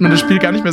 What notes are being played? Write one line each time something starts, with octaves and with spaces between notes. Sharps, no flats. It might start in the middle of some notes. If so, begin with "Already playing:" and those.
D4 G6